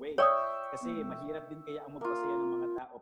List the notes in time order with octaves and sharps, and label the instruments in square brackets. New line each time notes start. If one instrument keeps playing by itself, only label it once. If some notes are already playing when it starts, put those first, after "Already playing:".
[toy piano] C#5 D5 D#6 [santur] E5 G5 C#6
[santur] A#3 F4